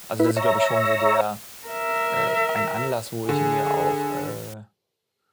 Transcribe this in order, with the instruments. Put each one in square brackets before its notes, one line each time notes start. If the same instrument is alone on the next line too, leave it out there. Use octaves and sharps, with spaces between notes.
[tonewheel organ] E4 B4
C#5 E5 A#5
[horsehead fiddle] A#4 E5
[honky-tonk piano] D3 [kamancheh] G#4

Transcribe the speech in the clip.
Also das ist, glaube ich, schon so der äh, ein Anlass, wo ich mir auch äh,